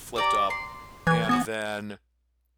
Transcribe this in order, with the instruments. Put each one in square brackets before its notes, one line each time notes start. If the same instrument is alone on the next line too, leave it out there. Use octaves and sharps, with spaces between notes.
[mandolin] G4 D5 A#5
C6
[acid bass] E3 [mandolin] G#5
[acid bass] B3 [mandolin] C#4 F#4 G#5